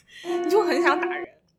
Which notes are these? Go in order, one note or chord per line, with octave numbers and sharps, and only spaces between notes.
F4 F#4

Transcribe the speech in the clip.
你就很想打人。